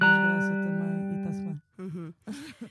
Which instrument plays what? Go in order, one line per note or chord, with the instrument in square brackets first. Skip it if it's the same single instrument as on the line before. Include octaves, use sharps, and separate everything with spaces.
[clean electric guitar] G3 A#5 [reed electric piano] F#6